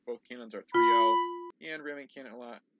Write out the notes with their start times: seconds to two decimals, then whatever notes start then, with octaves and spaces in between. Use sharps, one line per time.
0.74 F4 B5